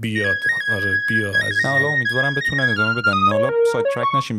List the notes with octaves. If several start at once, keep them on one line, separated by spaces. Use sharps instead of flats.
A#6
G#6
A#6
G#6
G#6
A#6
G#6
A#6
G#6
A#6
G#6
F6
F6
D#6
C#5
A#4
C#5
C#6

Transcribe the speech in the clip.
بیاد. آره بیا عزیزم. حالا امیدوارم بتونن ادامه بدن. نه حالا side track نشیم